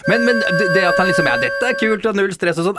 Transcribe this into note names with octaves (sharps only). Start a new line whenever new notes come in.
C#5 G6